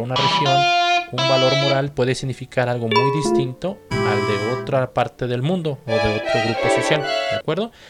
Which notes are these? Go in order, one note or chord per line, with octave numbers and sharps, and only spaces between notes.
E3 G3
F4
E4
G#4 B5
A3 F4
A#2 G#3 C4 E4 G4
E4 D5 G#5
D#5 E5 G5 F6
D4 E4 G4 A4 C5 C#5
C#5 E5 F5 F#6